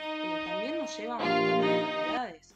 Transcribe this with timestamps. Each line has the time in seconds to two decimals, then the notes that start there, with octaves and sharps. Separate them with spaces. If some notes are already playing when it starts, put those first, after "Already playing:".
Already playing: D#4 D#5
1.21 A#2 F3 A#3 D4 F4 G4 F5
1.61 D#4 D#5